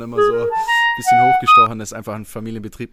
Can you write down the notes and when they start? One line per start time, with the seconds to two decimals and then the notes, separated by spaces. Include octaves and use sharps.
0.17 G#4
0.32 A#4
0.51 A5
0.67 A#5
1.07 F#5
1.47 D#6